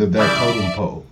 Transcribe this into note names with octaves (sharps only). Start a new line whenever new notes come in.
C#3 E3 G3 D5 E5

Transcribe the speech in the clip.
of that totem pole,